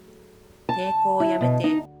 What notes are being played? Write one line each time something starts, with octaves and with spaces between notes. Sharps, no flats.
A5
E4
B2
D#4